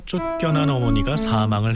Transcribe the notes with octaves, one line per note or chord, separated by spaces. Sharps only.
E4
C#4
C#4
A3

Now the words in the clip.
쫓겨난 어머니가 사망을